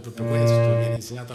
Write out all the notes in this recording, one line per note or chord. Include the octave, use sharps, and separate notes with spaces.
A#2